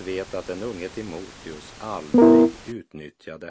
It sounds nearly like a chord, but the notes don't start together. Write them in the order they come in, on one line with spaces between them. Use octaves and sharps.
B3 A#4 E4